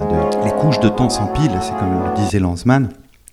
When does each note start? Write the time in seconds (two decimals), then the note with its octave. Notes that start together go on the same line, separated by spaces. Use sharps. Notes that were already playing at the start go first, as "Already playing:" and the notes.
Already playing: G#2 G#3
0.10 C#4 F4
0.36 A3 C#4
0.56 B3
0.62 A3
0.77 C#4
0.88 A2 F#3 G#3 B3
1.09 F4 G#4
1.29 F#4 A4
1.48 F#4 A4
1.68 F4 G#4
1.94 B3 D4
2.12 A3